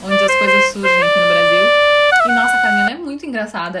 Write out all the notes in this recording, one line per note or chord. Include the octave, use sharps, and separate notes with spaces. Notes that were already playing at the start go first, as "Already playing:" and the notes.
D5
C5
C5
C5
D5
F#5
E5
F#5